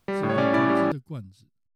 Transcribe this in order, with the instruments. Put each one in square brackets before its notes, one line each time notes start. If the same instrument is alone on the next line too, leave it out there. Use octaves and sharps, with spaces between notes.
[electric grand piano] G3
A2
C#5
C#4 D5
E4 D5
G3